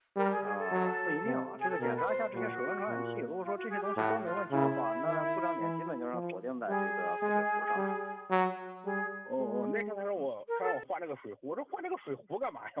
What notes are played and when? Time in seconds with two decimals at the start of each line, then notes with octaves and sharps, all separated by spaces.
0.16 G3 A#4
0.30 G#4
0.43 G#4
0.58 A4
0.71 F#3
1.25 C3
1.59 G#4
1.70 A4
1.79 B2 A#4
1.96 B4
2.07 C5
2.34 A#2 F#4
2.88 A#2
3.43 F4
3.56 F#4
3.69 G#4
3.82 G4
3.97 A2 F#4
4.24 F4
4.51 C#3 E4
5.05 D#3
5.60 E3
6.14 F3
6.68 G3 G#4
7.22 G#3
7.76 G3
8.31 F#3
8.85 G3 G#4
9.39 G#3
10.47 A#4
10.61 A4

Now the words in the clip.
啊、不一定啊，这个检查一下这些水温传感器，如果说这些东西都没问题的话，那故障点基本就是锁定在这个副水壶上了。哦哦，那天他让我他让我换这个水壶，我说换这个水壶干嘛呀？